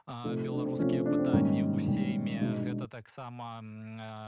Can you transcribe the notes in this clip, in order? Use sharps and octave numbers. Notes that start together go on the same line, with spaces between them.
C3 F3 A3 D#4
D4
C4
C3 F3 A3 C#4
C#4
D4
C4
G#2 D#3 G3 A#3 C#4
G#2 D#3 G3 A#3
B2 G#3 B3 D#4
D4